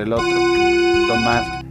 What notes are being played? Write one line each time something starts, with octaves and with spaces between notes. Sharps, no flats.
F4 F#5 D#7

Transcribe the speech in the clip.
el otro, tomar